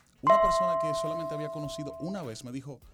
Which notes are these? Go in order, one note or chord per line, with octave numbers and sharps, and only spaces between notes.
E5 C6